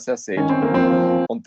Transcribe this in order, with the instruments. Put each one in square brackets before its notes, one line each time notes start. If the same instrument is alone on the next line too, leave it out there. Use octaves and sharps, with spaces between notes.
[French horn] D#3 [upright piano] C#4
[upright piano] C4
A#3
[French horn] F3 [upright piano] C4